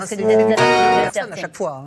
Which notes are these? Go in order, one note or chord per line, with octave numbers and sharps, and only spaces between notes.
A2 A3
D#2 B2 F#4 A#4 D#5 F#5 A#5